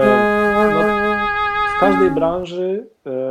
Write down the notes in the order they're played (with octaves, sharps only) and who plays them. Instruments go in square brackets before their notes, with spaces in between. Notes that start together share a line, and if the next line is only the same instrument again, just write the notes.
[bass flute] G#3 [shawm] G#4
[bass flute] C#4